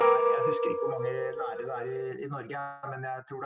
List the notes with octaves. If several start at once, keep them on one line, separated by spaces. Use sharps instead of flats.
A#4 B4 D6